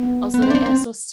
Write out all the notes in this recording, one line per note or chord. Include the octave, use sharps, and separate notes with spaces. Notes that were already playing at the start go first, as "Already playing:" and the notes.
Already playing: B3
B3
C4
D4
C4
C4